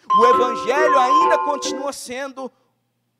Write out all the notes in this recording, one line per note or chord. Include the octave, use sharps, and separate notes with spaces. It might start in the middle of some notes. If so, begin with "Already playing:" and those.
C6
C6
D4 F#4 C5 E6
F#4 B4 D6
C6
B5
C6
F#4 B4 A5
D4 F#4 C5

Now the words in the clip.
O Evangelho ainda continua sendo